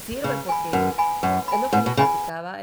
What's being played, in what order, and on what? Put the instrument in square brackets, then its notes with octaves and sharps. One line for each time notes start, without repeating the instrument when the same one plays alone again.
[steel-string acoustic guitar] C#3 [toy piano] B4
[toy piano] G#5 B5
[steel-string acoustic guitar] F#2 [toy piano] B4
[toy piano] G#5 B5
[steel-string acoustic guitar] F#2 [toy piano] B4
[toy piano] G#5 B5
[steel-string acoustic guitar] G#2 [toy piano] B4
[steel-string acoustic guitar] B2
[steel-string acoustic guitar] C#3 [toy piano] G#5 B5